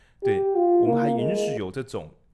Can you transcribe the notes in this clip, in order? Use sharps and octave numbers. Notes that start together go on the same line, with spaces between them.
G4
F4
A#3
G#3